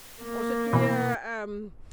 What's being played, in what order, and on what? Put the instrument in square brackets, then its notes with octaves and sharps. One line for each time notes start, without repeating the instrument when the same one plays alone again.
[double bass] A#3
[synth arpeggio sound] B2 E3